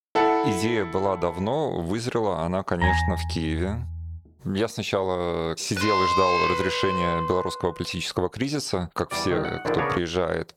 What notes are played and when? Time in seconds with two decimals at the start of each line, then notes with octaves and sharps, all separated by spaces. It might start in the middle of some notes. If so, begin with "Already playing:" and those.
0.15 E4 A4 F#5
2.82 E2 G#5 A#5
5.77 B4 C6
9.11 E2 G3 D5
9.30 G1 D#3
9.45 F#5
9.65 A#1 A#2 D3 D#3 D4 E4
9.78 C#3 B3 D4 G#4 A#4 C#5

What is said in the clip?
Идея была давно, вызрела она, конечно, в Киеве. Я сначала сидел и ждал разрешения белорусского политического кризиса, как все, кто приезжает.